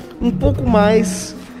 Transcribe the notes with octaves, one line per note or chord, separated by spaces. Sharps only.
F#3
D3
G2
B2
F#3